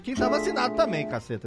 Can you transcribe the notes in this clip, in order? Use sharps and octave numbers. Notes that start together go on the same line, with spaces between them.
A3 D4 F4 G#4 E5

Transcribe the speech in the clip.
quem tá vacinado também, caceta.